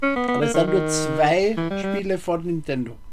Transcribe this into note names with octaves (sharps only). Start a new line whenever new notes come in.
C#4
B3
B3
A#3
D#3
D#3
E3
G3
G3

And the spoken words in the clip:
Aber es sind nur zwei Spiele von Nintendo.